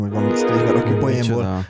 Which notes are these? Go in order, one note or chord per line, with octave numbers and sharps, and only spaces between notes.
B3 D#4 F4 G#4 A#4